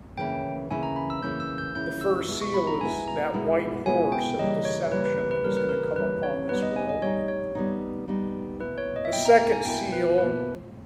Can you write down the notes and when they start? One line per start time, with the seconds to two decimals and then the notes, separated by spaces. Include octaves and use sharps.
0.17 C#3 E3 A#3 C#4 E4 G5
0.71 C#3 E3 A#3 C#4 E4 G#5
0.83 A#5
0.96 B5
1.10 E6
1.23 C#3 E3 A#3 C#4 E4 G6
1.40 E6
1.58 G6
1.75 C#3 E3 A#3 C#4 E4 G6
2.01 E6
2.28 B2 G#3 B3 E4
2.41 C#6
2.54 B5
2.67 A#5
2.81 B2 G#3 B3 E4 G#5
3.08 A#5
3.33 B2 G#3 B3 E4
3.86 B2 G#3 B3 E4 G#5
4.12 G5
4.38 C#3 E3 G3 A#3 D#5
4.65 C#5
4.91 C#3 E3 G3 A#3 B4
5.05 B4
5.18 B4
5.31 B4
5.44 C#3 E3 G3 A#3 A#4
5.57 B4
5.69 A#4
5.96 C#3 E3 G3 A#3 B4
6.23 C#5
6.49 G3 B3 D#4 B4
6.63 D#5
6.76 G#5
6.89 D#5
7.02 G3 B3 D#4 C#5
7.28 C#5
7.55 G3 B3 D#4
8.08 G3 B3 D#4
8.60 B2 A#3 E4 B4
8.78 C#5
8.96 D#5
9.05 E5
9.13 B2 A#3 E4 G5
9.25 A#5
9.39 A#5
9.52 G#5
9.65 B2 A#3 E4 G5
9.93 B4
10.18 B2 A#3 E4 B4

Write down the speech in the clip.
The first seal is that white horse of deception that is going to come upon this world. The second seal